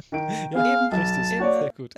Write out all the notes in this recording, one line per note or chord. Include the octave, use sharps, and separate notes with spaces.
D#3 D7
B3 G#4 F5
B1 A5
F#4 C#5 D5